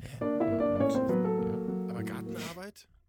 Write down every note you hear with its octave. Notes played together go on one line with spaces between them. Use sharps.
A#3 D4 D5
E4 E5
A#3
D4 D5
D5
A2 C#4 C#5
C4 C5
F#3 B3 B4
A4
A#3
F#3
A2
A#3